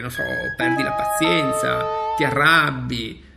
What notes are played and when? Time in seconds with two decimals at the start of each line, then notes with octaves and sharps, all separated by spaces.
0.15 G#6
0.61 E4 G#5
0.77 D#5
1.24 A4